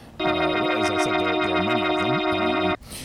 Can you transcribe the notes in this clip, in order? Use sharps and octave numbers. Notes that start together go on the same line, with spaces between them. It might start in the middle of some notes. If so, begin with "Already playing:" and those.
D#4 F#4 F5 D#6